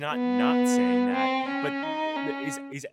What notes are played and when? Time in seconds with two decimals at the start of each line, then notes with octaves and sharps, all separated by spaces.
0.11 B3
1.13 C4
1.48 C#4
1.83 D#4
2.17 C#4